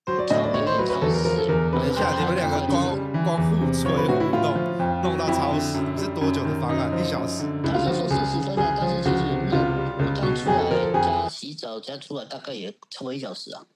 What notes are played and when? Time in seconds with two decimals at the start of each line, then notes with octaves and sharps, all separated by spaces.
0.07 F#3 C5
0.19 D5
0.30 A2 D#5
0.43 D5
0.54 A2 C#5
0.67 C5
0.79 F#3 B4
0.90 B4
1.01 E2 A4
1.14 A#4
1.25 F3 A#4
1.38 A4
1.49 E2 A#4
1.73 C3 B4
1.96 F2 C5
2.20 F3
2.43 F2
2.68 C#3
2.91 G3
3.14 E3
3.38 E2
3.61 C3
3.85 F3 C#5
3.97 B4
4.08 A2 F#4
4.20 E4
4.33 A2 F4
4.56 F3
4.79 F2
5.03 F#3
5.27 F2 E4
5.51 D3
5.74 F#2
5.97 G3
6.21 F#2
6.45 D#3
6.69 F#2 D#4
6.92 F3
7.16 F#2
7.40 D3
7.64 C#2 E4
7.75 F4
7.87 F3 F#4
8.10 C#2 G#4
8.34 C#3
8.57 C#2 G#4
8.81 F3
9.05 C#2 F#4
9.29 C3
9.52 C#2 F4
9.77 G3
9.99 C#2
10.23 B2
10.46 F2 G#4
10.58 A4
10.71 F3 A#4
10.83 A4
10.94 F2 G#4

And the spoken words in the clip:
超有点超时哎、欸。等一下，你们两个光光互吹互弄，弄到超时，你们是多久的方案？一小时？他是说四十分啊，但是其实弄我这样出来加洗澡加出来大概也超过一小时啊。